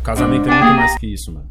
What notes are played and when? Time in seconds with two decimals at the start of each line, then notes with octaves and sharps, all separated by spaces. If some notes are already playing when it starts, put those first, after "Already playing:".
0.16 G#2 D4
0.48 D4 F#5 G#5
0.61 A#3 G4 G#4
0.79 A#5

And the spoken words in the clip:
Casamento é muito mais que isso, mano.